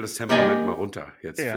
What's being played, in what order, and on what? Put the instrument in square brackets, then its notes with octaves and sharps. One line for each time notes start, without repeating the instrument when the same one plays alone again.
[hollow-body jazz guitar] A#3 G4 D5 D#5 G#5